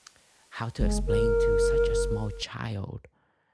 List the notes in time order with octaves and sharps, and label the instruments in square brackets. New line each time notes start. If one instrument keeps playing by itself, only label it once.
[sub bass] F#1 [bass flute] G#3
[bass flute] A#4